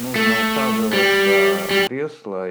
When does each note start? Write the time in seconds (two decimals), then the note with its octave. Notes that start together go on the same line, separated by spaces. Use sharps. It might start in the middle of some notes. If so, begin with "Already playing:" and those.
0.16 A3
0.93 G3
1.71 G3